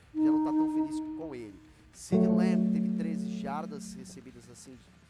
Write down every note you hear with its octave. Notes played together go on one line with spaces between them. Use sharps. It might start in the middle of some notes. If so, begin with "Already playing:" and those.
D#4
F#3 A3